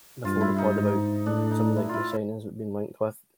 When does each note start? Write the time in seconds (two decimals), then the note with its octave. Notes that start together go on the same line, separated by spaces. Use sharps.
0.25 G2 F4
0.41 E4
0.58 D#4
0.76 G#2
1.26 A2 D4
1.51 D#4
1.76 E4
1.89 E4 F4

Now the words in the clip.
before the pod about some of the, the signings we've been linked with.